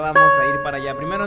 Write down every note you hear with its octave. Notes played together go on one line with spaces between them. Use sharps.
C#5